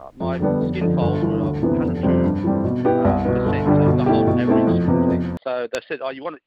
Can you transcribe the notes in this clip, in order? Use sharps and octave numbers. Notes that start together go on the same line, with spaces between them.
F2
D3 G3 B3 D4
F1
F2 D3
G1
G2 E3
D2
C3 E3 B3
F1
F2 C3 G3 C4
G2
E3 G3 C4
B2
B3 E4 G4
C2
B2 B3
G1
G2 D3 G3
B2
A3 E4 G4
B2
A3 C4 E4 A4
F2
C3 F3 B3
F2